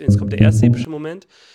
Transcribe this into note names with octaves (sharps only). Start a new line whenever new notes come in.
G#2
A2
B2